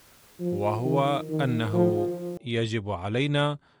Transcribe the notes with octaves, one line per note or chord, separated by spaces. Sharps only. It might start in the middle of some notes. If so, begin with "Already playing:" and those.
F3
D#3
D#3
F3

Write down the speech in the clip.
وهو أنه يجب علينا